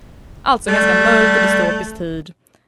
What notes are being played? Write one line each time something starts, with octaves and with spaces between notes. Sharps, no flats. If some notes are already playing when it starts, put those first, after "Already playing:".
G3 A3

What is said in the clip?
Alltså en ganska mörk och dystopisk tid